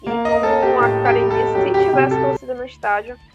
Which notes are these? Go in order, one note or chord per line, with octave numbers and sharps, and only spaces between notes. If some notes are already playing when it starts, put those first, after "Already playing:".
A#3
D#5
A#3 A4
G4
A2 G4
G4
G3
A4
F#3 G4
G4
C3 G4
A4